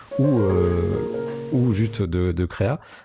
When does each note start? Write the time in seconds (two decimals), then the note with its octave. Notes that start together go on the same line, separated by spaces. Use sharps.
0.11 C#5
0.24 C5
0.37 A#4
0.49 A#2 G#4
0.71 G#4
0.82 A#2
0.93 A#4
1.14 C#3 A#4